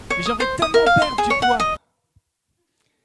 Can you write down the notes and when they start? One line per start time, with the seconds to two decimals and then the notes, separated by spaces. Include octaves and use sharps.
0.10 C#5
0.26 D#6
0.40 C5
0.62 D#6
0.74 A#4
0.86 F5
1.02 C6
1.18 G#4
1.30 C#5
1.42 F#5
1.60 D#5